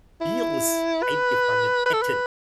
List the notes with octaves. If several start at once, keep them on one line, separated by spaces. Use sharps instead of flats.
E4
B4
B4
A4
B4